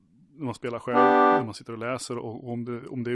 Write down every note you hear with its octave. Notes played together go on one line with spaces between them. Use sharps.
B3 D4 G4